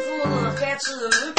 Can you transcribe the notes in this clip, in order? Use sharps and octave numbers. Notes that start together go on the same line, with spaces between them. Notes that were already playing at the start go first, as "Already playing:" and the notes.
Already playing: C5
F#2 D3 G3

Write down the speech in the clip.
夫人还吃，